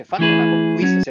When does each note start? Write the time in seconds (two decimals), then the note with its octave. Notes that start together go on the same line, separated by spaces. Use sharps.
0.19 E3 A3 E4 G#4 B4
0.82 F#3 C#4 F#4